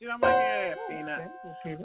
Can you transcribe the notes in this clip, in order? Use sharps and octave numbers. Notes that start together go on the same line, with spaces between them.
C5 F#5